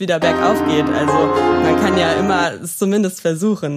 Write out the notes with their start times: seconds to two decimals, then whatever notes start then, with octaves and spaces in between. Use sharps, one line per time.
0.22 F2 D#4 G4
0.43 D3
0.65 F2
0.86 D3
1.08 D3 G#4 C5
1.29 D3
1.36 F4 G#4
1.51 F2
1.64 D#4
1.72 D3
1.93 D3 D#4 G4
2.15 D3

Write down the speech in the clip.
wieder bergauf geht. Also man kann ja immer es zumindest versuchen.